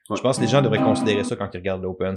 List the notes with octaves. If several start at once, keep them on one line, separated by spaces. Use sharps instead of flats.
C#3 G3 D#4
A#3 C4 E4 D#5 G5
A#3 B3